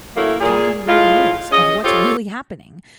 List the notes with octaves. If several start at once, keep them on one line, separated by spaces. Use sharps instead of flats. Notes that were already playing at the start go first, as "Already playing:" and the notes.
F#3 A3 A#3 C#4 E4
A#2 G#4
A2 G#3 F4
C#4 G#4 D#5
F4 G4 A4 C5 C#5